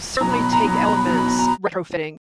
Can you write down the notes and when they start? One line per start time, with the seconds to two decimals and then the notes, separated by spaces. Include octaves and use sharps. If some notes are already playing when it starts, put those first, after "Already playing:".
0.21 B2 F#3 A#5
0.31 B5
0.42 B5
0.53 A#5
0.64 B2 F#3
0.74 B5
0.85 A#5
0.96 B5
1.07 B2 F#3 A#5
1.18 B5
1.28 A#5
1.39 A#5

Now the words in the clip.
certainly take elements retrofitting.